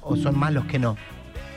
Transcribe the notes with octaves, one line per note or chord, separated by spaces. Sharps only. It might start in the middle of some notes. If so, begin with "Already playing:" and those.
G2 C#3 E3 D4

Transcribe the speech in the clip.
o son más los que no?